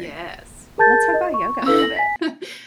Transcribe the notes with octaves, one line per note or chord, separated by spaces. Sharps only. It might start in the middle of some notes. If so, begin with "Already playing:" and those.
G#4 A#4 A5 G6 A6
D#5
C#6
E4 A4 B4 F5 E6
A#6 F#7
G#5 B6